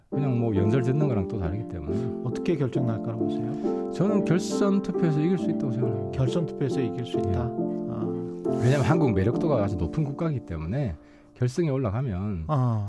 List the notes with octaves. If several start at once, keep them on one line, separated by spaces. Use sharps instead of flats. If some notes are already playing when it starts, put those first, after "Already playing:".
G3 C4 A4
F3 A3 F4 A4
G3 D4 G4
F3 D4 F4
F3 A3 C4 G4
G3 C4 F4 A4
F3 A3 D4 F4
D3 A3 F4
G3 C4 F4 A4
A2 G3 D4 A4
G3 C4 A4
G3 C4 G4
A2 G3 D4
C3 G3 F4 A4
G3 F4 A4
F3 C4 F4 A4
C3 A3 F4 A4
F3 A3 D4
F3 C4 A4
C3 A3 C4 F4 A4
F3 D4 G4
D3 F3 A3 D4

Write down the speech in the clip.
그냥 뭐 연설 듣는 거랑 또 다르기 때문에 어떻게 결정 날 거라고 보세요? 저는 결선 투표에서 이길 수 있다고 생각합니다. 결선 투표에서 이길 수 있다. 예. 아. 왜냐하면 한국 매력도가 아주 높은 국가이기 때문에 결승에 올라가면 어.